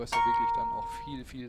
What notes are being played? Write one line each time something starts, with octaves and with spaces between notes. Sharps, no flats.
A#4 C#6